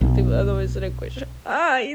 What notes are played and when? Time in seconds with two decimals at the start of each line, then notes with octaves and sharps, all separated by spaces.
0.01 B1